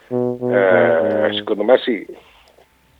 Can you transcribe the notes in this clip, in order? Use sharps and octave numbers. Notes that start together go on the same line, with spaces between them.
B2
B2
A#2
G#2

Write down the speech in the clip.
Eh, secondo me sì.